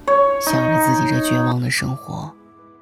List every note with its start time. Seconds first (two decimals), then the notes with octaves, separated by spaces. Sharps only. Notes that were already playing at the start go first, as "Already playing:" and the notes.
0.07 C#5
0.46 D#4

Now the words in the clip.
想着自己这绝望的生活，